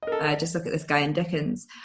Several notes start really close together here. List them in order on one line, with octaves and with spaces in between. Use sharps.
D#5 A#4 A4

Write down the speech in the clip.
Uh, just look at this guy in Dickens.